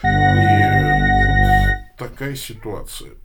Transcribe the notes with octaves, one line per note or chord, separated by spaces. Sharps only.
G1 F#5 A#6